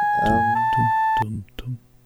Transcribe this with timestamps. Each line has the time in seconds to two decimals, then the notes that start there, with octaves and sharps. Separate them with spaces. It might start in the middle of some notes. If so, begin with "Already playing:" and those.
Already playing: G#5
0.56 A5